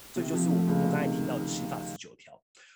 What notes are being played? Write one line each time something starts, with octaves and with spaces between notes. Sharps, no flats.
C3
F3
A3
C#2
C3
D#3